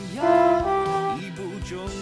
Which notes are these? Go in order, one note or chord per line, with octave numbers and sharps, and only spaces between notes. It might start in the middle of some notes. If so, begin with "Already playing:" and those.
E4 F4
G4